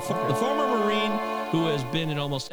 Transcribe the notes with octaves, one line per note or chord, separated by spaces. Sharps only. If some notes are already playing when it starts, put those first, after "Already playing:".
Already playing: D4 F4 A4 C#5 F#5
A3
A3